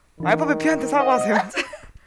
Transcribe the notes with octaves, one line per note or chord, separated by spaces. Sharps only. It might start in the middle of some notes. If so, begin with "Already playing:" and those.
D#3 E3 D4
C5 D#5 F#5